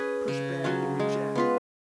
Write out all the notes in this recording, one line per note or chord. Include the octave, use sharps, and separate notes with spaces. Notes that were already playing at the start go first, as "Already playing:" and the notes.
Already playing: C#4 G#4 B4
C#3
F#3 C#4 F4
G#3
B3 F4 B4